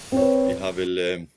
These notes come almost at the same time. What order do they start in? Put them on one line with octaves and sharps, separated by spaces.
C4 C#5 B4